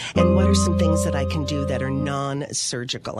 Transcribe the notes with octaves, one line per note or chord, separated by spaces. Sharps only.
F2 G3 C5 D5 C6 D#6